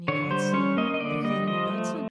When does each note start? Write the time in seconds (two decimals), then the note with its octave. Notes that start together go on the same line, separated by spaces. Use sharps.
0.08 D3 C#5
0.31 G3 C5
0.54 C#4 C#5
0.77 A#3 D#5
0.94 D#5
1.00 D3 D5
1.24 G3 D#5
1.47 F3 D#5
1.71 A3